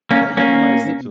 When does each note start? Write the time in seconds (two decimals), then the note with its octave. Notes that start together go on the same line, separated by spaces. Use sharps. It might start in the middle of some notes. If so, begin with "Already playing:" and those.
0.11 A#3 C#4
0.37 A#3 C#4